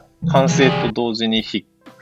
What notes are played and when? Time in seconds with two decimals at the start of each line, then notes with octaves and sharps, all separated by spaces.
0.22 C#3 E3 F3
0.48 C#2 G#3
0.60 G3 G#4